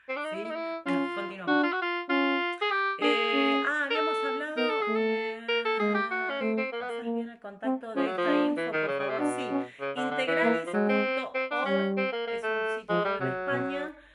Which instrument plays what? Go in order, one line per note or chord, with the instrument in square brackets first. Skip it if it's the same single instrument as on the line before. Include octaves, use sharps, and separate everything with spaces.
[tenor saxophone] C4
D4
D#4
E4
E4
D#4
E4
[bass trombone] C#4 [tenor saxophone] F4
[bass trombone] D4 [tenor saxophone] F#4
[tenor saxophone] F4
F#4
F4
[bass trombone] C#4 [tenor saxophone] F4
[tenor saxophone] G#4
G4
[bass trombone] D4 [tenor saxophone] G#4
[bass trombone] C#4
[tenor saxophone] A#4
A4
[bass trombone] B3 [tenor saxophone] A#4
[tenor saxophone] A4
G#4
[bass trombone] A3
[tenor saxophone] A4
A#4
A4
[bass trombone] G#3 [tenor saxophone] G#4
[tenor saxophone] G4
F#4
C#4
[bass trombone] A3 [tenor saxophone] C4
[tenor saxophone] C4
A#3
B3
A#3
[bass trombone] A#3
C4
[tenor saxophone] F3 [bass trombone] C#4
[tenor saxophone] F#3
F3
[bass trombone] D4
[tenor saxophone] E3
D#3
C#3
C#3
C3
[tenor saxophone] B2 [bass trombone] D4
[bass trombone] C#4
[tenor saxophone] C#3
D3
D3
E3
[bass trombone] A#3
[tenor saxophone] F3
[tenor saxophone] F#3 [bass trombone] G#3
[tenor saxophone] C4
C4
D4
[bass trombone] G3 [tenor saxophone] C#4
[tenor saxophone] C4
A#3
A#3
A3
[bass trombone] F3 [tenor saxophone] G#3
[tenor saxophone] G3
[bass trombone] C3 [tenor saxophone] F#3
[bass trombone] B2